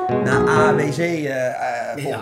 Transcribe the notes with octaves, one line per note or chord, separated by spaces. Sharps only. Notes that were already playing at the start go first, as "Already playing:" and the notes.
Already playing: F#4
B2 G#3
B1 G#4
B2 G#3